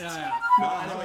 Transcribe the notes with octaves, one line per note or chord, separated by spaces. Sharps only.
G5
A#5
F6
B5
F#5